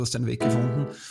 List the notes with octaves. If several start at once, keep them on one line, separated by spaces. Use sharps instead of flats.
G#3 A3 B3 E4 G4 G#4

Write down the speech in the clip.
hast deinen Weg gefunden